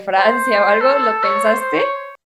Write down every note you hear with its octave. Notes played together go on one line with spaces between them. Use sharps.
C5
A4
A4
C#5
C5
C5
C#5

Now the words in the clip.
Francia o algo? ¿Lo pensaste?